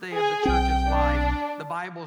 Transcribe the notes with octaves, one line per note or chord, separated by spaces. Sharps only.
G#4 G#5
B1 C4 G5
D4